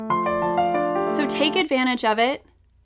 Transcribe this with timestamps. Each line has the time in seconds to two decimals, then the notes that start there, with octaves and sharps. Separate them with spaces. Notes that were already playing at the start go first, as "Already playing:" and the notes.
Already playing: A3
0.10 F3 C6
0.26 D5
0.42 F3 A5
0.57 F5
0.74 D4 D5
0.95 G4
1.07 A3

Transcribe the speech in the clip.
So take advantage of it.